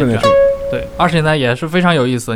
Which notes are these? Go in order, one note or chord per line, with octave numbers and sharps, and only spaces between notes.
C#5